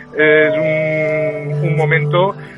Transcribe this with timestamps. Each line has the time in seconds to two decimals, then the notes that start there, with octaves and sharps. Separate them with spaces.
0.18 D#5
1.40 D3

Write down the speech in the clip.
es un, un momento